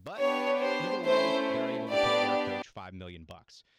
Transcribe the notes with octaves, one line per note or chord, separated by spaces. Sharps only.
B3 D4 G4 C#5
C5
A3 C#4 E4 C5
B3 D4 G4 D5